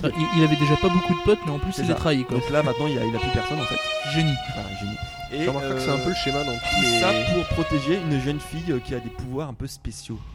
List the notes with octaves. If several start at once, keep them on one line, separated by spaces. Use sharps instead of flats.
F4
F#4
A#4
F#4
D#5
F#5
F5
F5
F5
F5
F5
D#5
C#5
F#4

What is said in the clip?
Enfin, il, il avait déjà pas beaucoup de potes, mais en plus, il ça. est trahi, quoi. Donc là maintenant il a, il a plus personne en fait. Génie. Voilà, génie. Et c'est un peu le schéma dans tous tout les. ça pour protéger une jeune fille qui a des pouvoirs un peu spéciaux.